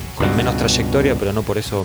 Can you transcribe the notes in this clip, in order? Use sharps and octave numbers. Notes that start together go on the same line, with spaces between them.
C#2 G2 B2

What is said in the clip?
menos trayectoria, pero no por eso